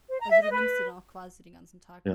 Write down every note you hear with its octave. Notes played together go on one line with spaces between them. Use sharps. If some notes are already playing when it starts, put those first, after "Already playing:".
C5
A#5
E5
D#5
B4